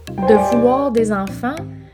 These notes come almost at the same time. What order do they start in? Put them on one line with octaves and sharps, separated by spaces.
G5 C5 G#5 G4 D5